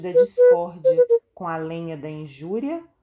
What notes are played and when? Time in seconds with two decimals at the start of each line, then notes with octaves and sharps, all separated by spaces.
0.14 B4
0.37 B4
0.84 C5
0.96 B4
1.09 A#4